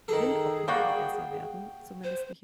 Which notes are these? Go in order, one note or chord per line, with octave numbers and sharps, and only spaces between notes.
D#3 G#4 A4
G3 A#3 F#4 G5
C5